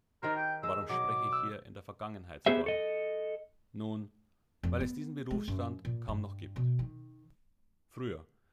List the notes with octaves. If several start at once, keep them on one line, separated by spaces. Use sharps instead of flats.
D#3 G4 A#4 C5
G5
G#3 E6
B2 F#3 D6
E6
B3 G4 G#4 C5 E5
A4 D#5
F2
B3
G#3
F#2
A#2
G2
B2
D#3